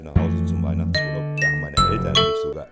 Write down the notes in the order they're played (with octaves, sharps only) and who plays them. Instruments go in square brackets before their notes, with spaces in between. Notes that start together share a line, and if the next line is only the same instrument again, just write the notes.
[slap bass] F2 E3 A3
[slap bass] D3 [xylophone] D#5
[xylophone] A#6 E7
[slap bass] F1 F#2 [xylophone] E6
[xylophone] A4 E5 C#6